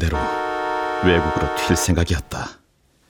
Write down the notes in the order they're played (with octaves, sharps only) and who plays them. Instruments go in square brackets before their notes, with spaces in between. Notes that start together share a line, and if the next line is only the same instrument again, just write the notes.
[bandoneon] D#4 F#4 A4 A#4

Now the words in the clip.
대로 외국으로 튈 생각이었다.